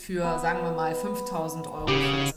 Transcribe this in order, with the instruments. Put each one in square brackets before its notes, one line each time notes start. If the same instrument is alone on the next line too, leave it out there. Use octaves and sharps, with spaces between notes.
[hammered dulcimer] B3
[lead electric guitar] C#3 [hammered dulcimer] G4